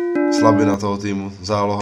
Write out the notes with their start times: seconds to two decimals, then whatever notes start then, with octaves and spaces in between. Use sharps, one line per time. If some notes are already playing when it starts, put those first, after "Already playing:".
Already playing: F4
0.15 D4
0.38 D4